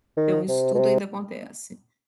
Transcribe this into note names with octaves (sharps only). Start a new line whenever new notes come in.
D#3
C3
B2
C3